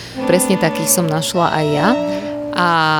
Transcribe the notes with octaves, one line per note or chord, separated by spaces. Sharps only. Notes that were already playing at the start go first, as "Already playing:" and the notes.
A3 B3 C4 D4
C#5
E5 A#5
D4
D4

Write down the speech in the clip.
Presne takých som našla aj ja. A